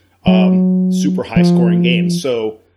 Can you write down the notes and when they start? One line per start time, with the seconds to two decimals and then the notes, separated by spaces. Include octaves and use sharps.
0.27 F#3
1.36 F3